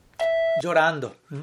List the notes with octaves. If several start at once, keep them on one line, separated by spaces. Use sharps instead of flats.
E5